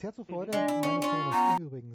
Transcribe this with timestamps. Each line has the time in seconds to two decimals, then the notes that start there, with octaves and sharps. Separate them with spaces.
0.53 G#3 D4 D5 G#5
0.68 E4
0.83 C#4
1.02 C#4 F4
1.33 B3 F#5 A#5